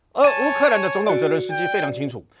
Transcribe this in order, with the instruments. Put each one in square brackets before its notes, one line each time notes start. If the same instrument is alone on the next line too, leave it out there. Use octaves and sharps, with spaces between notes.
[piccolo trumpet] C#5 [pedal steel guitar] G#5 A5
[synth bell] F#4 D5
[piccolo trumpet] G5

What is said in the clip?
而乌克兰的总统泽伦斯基非常清楚，